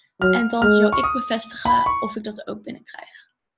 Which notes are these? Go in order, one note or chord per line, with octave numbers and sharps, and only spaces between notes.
F#3 F6
G#3 F6
C#6
D#6
B5
C#6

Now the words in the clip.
En dan zou ik bevestigen of ik dat ook binnenkrijg.